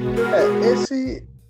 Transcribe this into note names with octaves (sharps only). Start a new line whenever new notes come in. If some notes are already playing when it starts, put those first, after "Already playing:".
Already playing: B2 G#3 B3 F#4
A#4
G#4
F#4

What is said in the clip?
É, esse